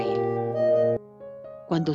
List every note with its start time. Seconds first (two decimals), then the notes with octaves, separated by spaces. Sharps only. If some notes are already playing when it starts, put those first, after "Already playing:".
Already playing: A#2 G4
0.54 A#2 D#5
0.72 D#5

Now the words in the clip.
él. Cuando